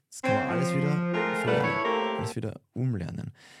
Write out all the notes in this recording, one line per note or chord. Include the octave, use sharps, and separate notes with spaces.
C4 C#4
F3
G#3 A3 C4 F4 A#4
G3 A3 A#3 D4 B4 F#5
E4 A4 B4 C#5
A3 A#3 C4 G4 A4 A#4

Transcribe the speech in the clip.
Das kann man alles wieder verlernen, alles wieder umlernen.